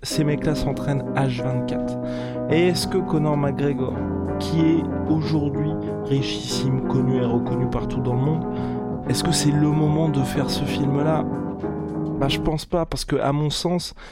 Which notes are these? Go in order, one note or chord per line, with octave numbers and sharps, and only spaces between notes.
G3 C4 D#4
B2
G3 C4 D#4
B2
G3 C4 D#4
B2
G3 C4 D#4
B2
B3 D#4
B2
B3 D#4
B2
B3 D#4
B2
B3 D#4
B1
B2 G3
B1
B2 G3
B1
B2 G3
B1
B2 G3
F1
F2 D3 G3 D4
F1
F2 D3 G3 D4
F1
F2 D3 G3 D4
F1
F2 D3 G3 D4
G#2
D#3 G#3
G#2
D#3 G#3
G#2
D#3 G#3
G#2
D#3 G#3
B1
B2 G3 B3 F4
B1
B2 G3 B3 F4
B1
B2 G3 B3 F4
B1
B2 G3 B3 F4
B1
B2 G#3
B1
B2 G#3
B1
B2 G#3
B1
B2 G#3
D2
D3 G3
D2
D3 G3
D2
D3 G3
D2
D3 G3
G1
F2 D3 G3 B3
G1
F2 D3 G3 B3
G1
F2 D3 G3 B3
G1
F2 D3 G3 B3
F1
D#2 D#3 G#3
F1
D#2 D#3 G#3
F1
D#3 G#3